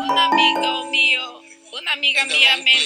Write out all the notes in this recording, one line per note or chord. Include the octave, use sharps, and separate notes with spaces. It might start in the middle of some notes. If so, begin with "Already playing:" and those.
Already playing: C#4
C#5 B5
E4 A5
C#5 A5